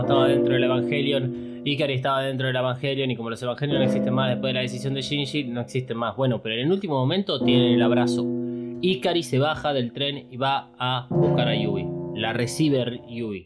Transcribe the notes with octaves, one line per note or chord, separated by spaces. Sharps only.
B2 B3 D4 F4
E3 G#3 C4 E4
B2 B3 F4
F2 D3 F3